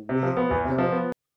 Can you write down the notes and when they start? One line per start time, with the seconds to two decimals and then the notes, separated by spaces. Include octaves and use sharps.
0.09 C3
0.23 F3
0.37 B3
0.51 E2
0.65 C3
0.78 F3
0.92 B3